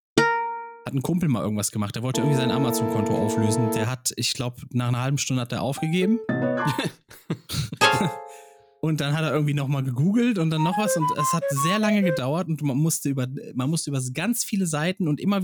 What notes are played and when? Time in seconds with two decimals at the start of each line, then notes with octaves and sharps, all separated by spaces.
0.18 A#4
2.14 A#3 E4 A4
5.77 G5
6.02 A4
6.29 A1 C3 D#5 A6
6.42 B3 C#5 D#5
6.57 A5 A#5 C6 D6 F#6 G#6
7.81 G#4 A4 C5 C#5 F5
10.58 A#5
10.71 G#5
10.85 C5
11.01 B5
11.18 C6
11.41 C#5
11.57 C#6
11.81 E5
12.02 C5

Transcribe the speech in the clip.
Hat ein Kumpel mal irgendwas gemacht. Der wollte irgendwie sein Amazon-Konto auflösen. Der hat, ich glaube, nach einer halben Stunde hat er aufgegeben. und dann hat er irgendwie noch mal gegoogelt und dann noch was und es hat sehr lange gedauert und man musste über man musste über ganz viele Seiten und immer